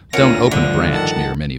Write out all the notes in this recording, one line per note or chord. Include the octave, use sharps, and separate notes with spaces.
D2 C#4 F4 A#4 C#5 F#5 A#6
G2 D3 F3
D#3 F#5 A5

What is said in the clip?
don't open a branch near many